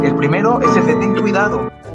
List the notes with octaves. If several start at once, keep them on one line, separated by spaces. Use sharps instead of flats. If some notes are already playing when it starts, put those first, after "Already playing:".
Already playing: C#3 E3 A3
B2 F#3 A3 D6